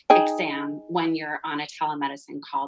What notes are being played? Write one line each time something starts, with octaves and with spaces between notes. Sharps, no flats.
D#4 G#4 G5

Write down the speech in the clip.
exam when you're on a telemedicine call.